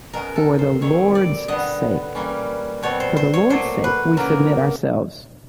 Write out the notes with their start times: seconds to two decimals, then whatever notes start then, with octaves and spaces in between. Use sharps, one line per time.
0.13 B2 G#3 C#4 A#4
0.36 A4
0.59 C5
0.81 D#3 G3 C4 C#5
1.15 D5
1.48 D3 G3 B3 D#5
2.15 E3 G3 A#3 C#4
2.83 B2 G3 C4 C#5
3.00 C5
3.16 C5
3.33 C#5
3.50 A#2 F#3 A3 C5
3.84 B4
4.17 C#3 F#3 A#3 A#4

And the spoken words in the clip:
for the Lord's sake." For the Lord's sake, we submit ourselves.